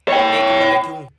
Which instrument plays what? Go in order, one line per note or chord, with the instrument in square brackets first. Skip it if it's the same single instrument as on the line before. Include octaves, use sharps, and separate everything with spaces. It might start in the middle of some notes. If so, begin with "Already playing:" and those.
[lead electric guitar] C#5 G5